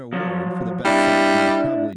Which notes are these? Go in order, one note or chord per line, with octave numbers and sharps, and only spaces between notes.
F3 F#3
G3 D4 E4